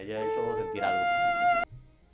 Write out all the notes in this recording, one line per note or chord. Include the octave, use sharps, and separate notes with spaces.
A4
F5